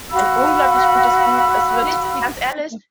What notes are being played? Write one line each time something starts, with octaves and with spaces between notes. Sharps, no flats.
F#4 F5 B5 E6